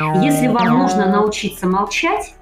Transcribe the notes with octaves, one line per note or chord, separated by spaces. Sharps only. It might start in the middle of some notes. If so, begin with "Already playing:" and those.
Already playing: D#3
F#3
D#3
F#3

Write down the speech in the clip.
Если вам нужно научиться молчать,